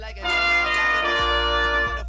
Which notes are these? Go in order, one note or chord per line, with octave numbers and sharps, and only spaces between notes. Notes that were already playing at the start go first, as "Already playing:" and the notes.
B3 D4 F4 F5
D#5
A#3 D4 F4 D5